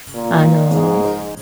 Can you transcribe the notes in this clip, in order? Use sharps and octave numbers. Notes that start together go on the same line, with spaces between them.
A#2
G#2